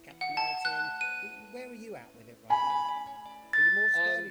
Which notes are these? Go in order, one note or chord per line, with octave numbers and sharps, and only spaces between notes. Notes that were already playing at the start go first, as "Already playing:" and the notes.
F#5
A5
F#6
D#7
G#5 B5
A6